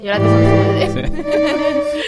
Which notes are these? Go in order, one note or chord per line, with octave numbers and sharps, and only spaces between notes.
G#2 E3 G4 D5
D#4 D5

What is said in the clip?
Yo la tengo en DVD. Sí.